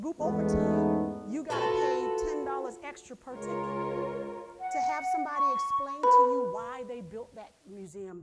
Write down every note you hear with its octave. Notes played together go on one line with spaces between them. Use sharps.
E2 G#2 A3 B3 C#4 D#4
F4 F#4 A4 B4
C#2 F4 A#4 C#5
F#5
C#6
B4 B5